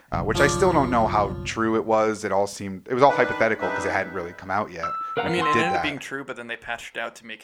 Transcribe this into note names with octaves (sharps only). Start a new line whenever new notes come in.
F#1 B1
F3 C#5 D5
D#3 D4 B4
F#2 G3 D4 D#4 B4 E5
E6
A#4 B4 F5 F#5 A#5
F#5 G#5 C6 E6
G5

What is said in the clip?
Uh, which I still don't know how true it was. It all seemed it was all hypothetical because it hadn't really come out yet. I mean, it ended up being true, but then they patched it out to make